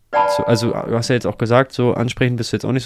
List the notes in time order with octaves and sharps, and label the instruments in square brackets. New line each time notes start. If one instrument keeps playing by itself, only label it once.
[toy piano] B4 D5 F#5 G#5 A5 B5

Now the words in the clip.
zu, also du hast ja jetzt auch gesagt, so ansprechen bist du jetzt auch nicht